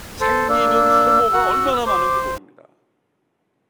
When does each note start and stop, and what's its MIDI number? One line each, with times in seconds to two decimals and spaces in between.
0.21 0.47 69
0.21 0.47 72
0.49 1.19 58
0.49 1.19 62
0.49 1.76 88
1.33 1.69 66
1.33 1.69 78
1.86 2.34 72
1.86 2.18 86